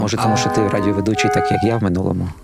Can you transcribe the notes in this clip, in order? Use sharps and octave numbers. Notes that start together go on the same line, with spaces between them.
G#3 B3 G5
D#4
G#4 F#5
G5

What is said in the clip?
може, тому що ти радіоведучий, так як я в минулому.